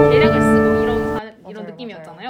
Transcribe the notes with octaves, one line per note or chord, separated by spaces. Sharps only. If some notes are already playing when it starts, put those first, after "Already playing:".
Already playing: D3 A4 D5
A3